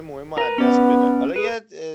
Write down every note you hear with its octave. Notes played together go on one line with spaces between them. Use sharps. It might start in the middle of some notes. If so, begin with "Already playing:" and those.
A#4 B4
B3 C#4 D5
G#4 B4